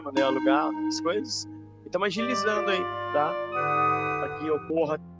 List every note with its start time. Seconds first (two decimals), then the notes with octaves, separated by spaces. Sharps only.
0.17 D#4
2.18 G#3 G4 D5 D6
2.55 F4 D5
3.53 G#2 D3 G4 B4 F#5 D#6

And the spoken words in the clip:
Mandei alugar as coisas. E estamos agilizando aí, tá? Para que ocorra